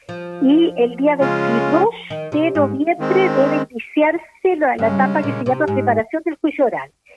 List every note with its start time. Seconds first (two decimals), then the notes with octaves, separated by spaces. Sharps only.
0.09 F3
1.20 C#3 G#3 C#4 F4
2.10 D#3
2.32 C3
2.55 G#2
2.99 D#3 G#3 C4
4.78 G2 C#3 G#3 C#4
5.23 A#2
5.46 C3
5.68 G#2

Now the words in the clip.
y el día 22 de noviembre debe iniciarse la, etapa que se llama preparación del juicio oral,